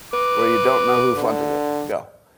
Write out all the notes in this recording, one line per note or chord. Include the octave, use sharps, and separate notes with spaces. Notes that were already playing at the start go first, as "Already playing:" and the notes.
B4 D6
D3